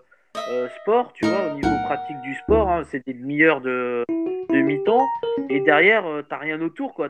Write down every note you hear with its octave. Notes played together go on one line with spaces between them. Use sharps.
D#5 E5
A2 D#4 A#4 D#5
B1 A2 A#4 F#5
D2 E3
E4
F#4
E4
G4
A#4
A#5
A#4
C#4
G4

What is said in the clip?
sport, tu vois, au niveau pratique du sport. Hein, c'est des demi-heures de, de mi-temps. Et derrière, tu t'as rien autour, quoi.